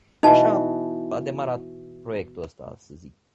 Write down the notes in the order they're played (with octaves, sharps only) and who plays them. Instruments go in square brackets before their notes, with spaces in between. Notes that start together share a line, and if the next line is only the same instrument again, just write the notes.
[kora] B2 E3 [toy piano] D#4 A5